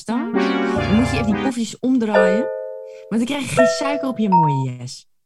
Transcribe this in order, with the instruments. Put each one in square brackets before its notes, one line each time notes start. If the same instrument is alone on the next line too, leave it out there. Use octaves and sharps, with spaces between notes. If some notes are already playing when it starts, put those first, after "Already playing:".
[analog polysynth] A#3
G3 A#3 C4 C#4 F#4 G4
D2 G2 C3 D5 F5 G#5
G#3 B3 D#4 G4
[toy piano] A4 C5 D#5 A5
B4 E5
A#5